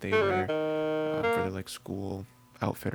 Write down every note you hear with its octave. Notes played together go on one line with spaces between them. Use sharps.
A3
G3
F#3
D#3
A#3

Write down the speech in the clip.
they wear um, for their like school outfit